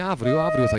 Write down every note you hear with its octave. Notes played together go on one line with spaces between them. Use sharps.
D#5